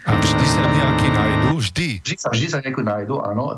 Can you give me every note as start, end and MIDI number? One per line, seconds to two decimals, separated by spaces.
0.12 1.51 39
0.12 1.51 45
0.12 1.51 60
0.12 1.51 62
0.12 1.51 82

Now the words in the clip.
A vždy sa nejakí nájdu? Vždy? Vždy sa, vždy sa nejakú nájdu, áno.